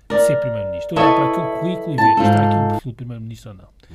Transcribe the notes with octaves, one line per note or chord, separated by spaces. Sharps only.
A#4 D5
E4 A4 B4 C#5 D#5 E5
A5
G#2 F4 A4